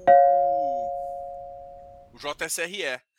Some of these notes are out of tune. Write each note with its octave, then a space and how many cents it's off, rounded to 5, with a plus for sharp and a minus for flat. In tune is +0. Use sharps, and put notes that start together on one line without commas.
C#5 -5 F5 +15